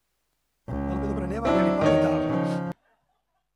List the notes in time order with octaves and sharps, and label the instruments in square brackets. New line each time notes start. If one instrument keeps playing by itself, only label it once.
[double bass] C#2
[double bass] F#3 D4 [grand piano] C4 E4
[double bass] E2 [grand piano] D#3 D#4 C#5
[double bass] C#3 F3